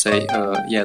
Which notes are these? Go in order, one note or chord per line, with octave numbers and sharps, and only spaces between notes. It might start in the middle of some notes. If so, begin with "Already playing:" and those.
C#5
G#2 D#5
G5
F5
G3
G5